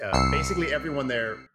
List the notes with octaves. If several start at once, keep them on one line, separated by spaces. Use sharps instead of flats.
C2 E6 C7 C#7